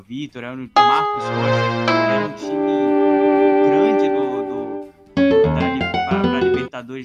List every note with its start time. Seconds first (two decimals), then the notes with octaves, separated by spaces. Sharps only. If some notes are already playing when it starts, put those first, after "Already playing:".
0.76 G#4
1.12 A#2 C5
1.88 G#3 E4
2.44 D4 G4
5.17 C#4
5.31 A4
5.44 D#2
5.60 C4
5.81 F5
5.94 F#5
6.11 G3
6.24 B3
6.41 F#4
6.54 B3